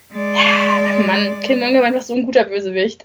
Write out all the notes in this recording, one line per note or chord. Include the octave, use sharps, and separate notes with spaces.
G#3 D5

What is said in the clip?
ja, Mann, Killmonger war einfach so ein guter Bösewicht.